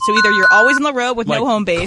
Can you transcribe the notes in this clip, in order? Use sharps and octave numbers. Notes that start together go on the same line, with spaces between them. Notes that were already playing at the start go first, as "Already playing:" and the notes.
Already playing: C6
F#6
F#6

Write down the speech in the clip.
So either you're always on the road with like no home base.